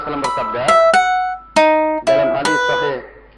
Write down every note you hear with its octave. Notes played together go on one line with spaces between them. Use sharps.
B5
E5
F#5
D#4
E4
B4